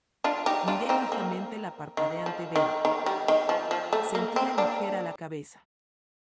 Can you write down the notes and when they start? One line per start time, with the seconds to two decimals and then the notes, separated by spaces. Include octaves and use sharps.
0.24 D4 F4
0.46 D#4 G4
0.68 D4 F4
0.89 C4 D#4
1.12 A#3
1.97 D#3
2.26 F3
2.56 D#3
2.85 D#3
3.06 G3
3.28 D#3
3.49 F3
3.71 F3
3.93 A3
4.15 A#3
4.36 C4
4.58 A#3 D4